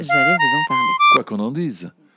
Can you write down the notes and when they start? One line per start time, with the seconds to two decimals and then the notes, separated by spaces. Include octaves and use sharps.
0.09 F5
0.39 A#5
0.69 C6
0.99 D6